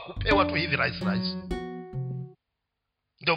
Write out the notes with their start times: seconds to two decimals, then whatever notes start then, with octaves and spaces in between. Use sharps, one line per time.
0.16 G1
0.31 F2 F3 D4
1.01 F#3
1.51 F3 B3 F#4
1.93 C3 F3